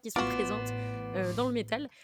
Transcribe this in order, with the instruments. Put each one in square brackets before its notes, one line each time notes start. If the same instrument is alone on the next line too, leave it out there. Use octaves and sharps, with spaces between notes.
[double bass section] A1 [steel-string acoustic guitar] B3 [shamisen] F4 F#4 [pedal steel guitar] C5 D5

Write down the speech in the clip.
qui sont présentes euh, dans le métal.